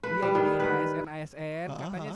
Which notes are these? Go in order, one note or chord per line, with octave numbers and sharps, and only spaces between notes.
B4
G3
D#3
B4